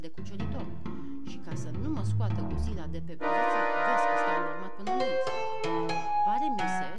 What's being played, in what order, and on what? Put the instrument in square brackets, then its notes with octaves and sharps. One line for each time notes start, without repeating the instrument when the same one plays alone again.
[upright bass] G2
E1
F4
C#4
C4
B2
F#2
G#1
D#1
D2
E3
[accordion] D4 D#4 F4 A#4 B4
[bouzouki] F#4
C5
A4
E3
G#5
F#3